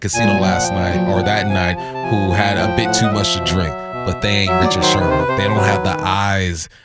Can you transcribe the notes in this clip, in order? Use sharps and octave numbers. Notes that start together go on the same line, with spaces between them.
A#2 G#5
F3 G5
F#5
A#2 G5
F3
G5
C3 F#5
F3 G#5
C3 A5
A5
F3 G#5
A2 G#5
F3 G5
A2 F#5
D#5
F3 E5
B2
F#3
B2
F#3
F#3 E5
D5
D#3
C5
C3 B4
C5
B4
C3 C5
B4
C5
F#3 B4
D#3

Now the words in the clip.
casino mm-hmm. last night mm-hmm. or that night who had a bit too much to drink, but they ain't Richard Sherman. They don't have the eyes